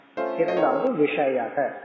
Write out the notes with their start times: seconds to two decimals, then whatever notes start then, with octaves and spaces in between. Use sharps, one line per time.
0.17 A3 C#4 F4 C5
0.48 D#5
0.57 D#3 C#5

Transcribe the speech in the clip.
இரண்டாவது விஷயக.